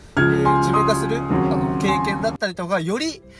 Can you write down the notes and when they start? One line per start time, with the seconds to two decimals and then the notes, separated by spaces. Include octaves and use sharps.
0.17 C#2 C#3 F3 F6 G#6
0.45 G#5 C6
0.73 C6 D#6
1.30 D#2 C#3 F#3 C4
1.88 G#5 C6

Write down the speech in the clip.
えー、自分がする、あの、経験だったりとか、より、